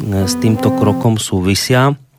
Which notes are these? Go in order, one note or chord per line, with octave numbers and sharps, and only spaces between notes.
F2 C3 B3
C4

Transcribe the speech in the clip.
s týmto krokom súvisia.